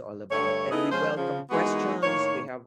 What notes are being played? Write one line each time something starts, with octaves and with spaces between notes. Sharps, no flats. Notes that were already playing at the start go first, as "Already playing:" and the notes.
G2 D3 A3 C#5
B3 D#4 E4 G#4 A4
F3 G#3 C#4 C5
C#3 F3
E3 G#3 A#3 B3 D#4 F#4
A2 D#3 A#3 C#5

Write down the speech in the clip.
all about. And we welcome questions. We have